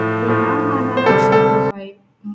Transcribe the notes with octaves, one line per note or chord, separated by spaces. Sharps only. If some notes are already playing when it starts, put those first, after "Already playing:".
Already playing: A2 F3 A3
A2 F3 A3
C5
D2 C3 G3 A4
A4